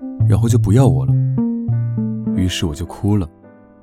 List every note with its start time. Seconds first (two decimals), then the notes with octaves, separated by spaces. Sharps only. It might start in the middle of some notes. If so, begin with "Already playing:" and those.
Already playing: C4
0.20 A2
0.49 A2
0.79 C3
1.08 C3
1.38 A#3
1.68 A#2
1.98 A3
2.27 A3